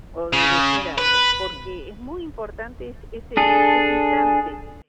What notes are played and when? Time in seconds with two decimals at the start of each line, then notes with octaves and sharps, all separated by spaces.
0.33 C#3
0.98 B4
3.37 D4 G#4 A4